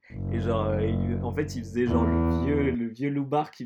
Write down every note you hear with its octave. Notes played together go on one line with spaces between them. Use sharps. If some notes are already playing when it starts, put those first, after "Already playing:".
F#1
E2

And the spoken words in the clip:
Et genre, euh, il- en fait, il faisait genre le vieux, le vieux loupard qui